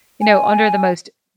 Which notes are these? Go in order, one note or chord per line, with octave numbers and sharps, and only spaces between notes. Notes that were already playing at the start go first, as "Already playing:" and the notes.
G#5